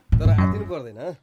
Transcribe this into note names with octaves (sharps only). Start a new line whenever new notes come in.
A2
G#2
F#2